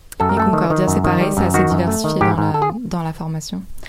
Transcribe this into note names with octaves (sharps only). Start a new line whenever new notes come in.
F#2 A4
A#4
A3 A4
D#3
D#3
F#2
D#3
G3
F#2
D#3 F#4
F#2
A3
D#3
G#2 G4
G#2
A4
G#4